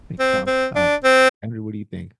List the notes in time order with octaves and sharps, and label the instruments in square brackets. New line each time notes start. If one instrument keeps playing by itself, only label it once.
[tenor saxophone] C4
C4
D4
C4